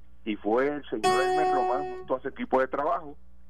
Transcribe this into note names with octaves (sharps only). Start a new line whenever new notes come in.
F#4